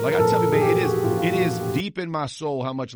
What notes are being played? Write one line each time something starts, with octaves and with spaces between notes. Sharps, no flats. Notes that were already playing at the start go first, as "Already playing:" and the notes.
Already playing: A#2 F3 A#4
A#4
A#2 F3 A4
G#4
G4
F#4
A#2 F3 F4
F#4
G4